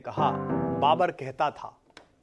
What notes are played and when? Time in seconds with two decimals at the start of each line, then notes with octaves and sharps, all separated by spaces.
0.17 G2 D3 G3 C4
0.49 F#1 E2 C3 E3 G3
0.82 B2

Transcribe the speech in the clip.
कहा, बाबर कहता था,